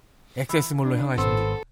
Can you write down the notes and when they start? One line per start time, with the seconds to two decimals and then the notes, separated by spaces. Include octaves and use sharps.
0.49 E3
0.83 D4
1.18 G#1 B3 C4 A4 C5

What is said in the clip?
액세스몰로 향하시면